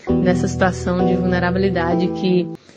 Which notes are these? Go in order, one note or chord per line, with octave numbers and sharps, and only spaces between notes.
E2 B2 G3 B3 F#4
E2 B2 G3 B3 F#4
E3 A3 E4 G4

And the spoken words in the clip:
nessa situação de vulnerabilidade que